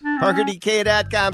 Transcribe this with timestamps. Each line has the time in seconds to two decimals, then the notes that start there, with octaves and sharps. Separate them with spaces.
0.03 D4
0.17 C4
0.31 C#4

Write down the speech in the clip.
ParkerDK.com.